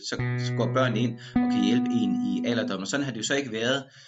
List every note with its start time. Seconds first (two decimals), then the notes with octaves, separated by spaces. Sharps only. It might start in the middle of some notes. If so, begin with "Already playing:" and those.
0.19 B2
1.36 B3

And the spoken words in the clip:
så går børn ind og kan hjælpe en i alderdommen. Og sådan har det jo så ikke været